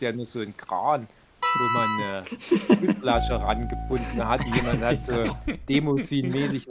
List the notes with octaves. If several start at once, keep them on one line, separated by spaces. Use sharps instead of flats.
B5 E6
A1 F#5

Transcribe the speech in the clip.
ja nur so ein Kran, wo man eine Sprühflasche rangebunden hat. Jemand hat so Demoscene-mäßig